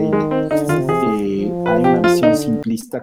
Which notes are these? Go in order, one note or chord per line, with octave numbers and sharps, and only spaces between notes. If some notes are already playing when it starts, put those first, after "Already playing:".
Already playing: D#3
G#3
C4
D3 D#4
F4
C3
G#4
F3
B4
G4
F4
D3 D#4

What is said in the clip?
ella. Eh, hay una visión simplista